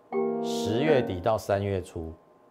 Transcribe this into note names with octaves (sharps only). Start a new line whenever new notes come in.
E3 A#3 G4 G5
C#4 E4 C#5